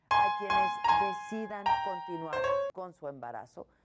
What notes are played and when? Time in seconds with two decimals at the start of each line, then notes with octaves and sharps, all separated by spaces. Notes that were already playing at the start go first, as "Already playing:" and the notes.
0.11 G#5 C6
0.50 G#5 C6
0.84 A#5
0.88 G#5 C6
1.66 G5 A#5
2.33 C5
2.44 C#5